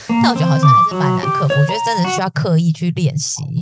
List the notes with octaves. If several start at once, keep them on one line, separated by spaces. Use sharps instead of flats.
A#3
C4
D6
F#3
G4
C#5
A#5
F#4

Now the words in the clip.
但我觉得好像还是蛮难克服。嗯、我觉得真的是需要刻意去练习。